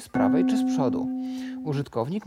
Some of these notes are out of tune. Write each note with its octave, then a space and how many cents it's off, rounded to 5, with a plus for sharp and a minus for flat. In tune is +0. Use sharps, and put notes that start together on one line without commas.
C4 -25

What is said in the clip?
z prawej czy z przodu. Użytkownik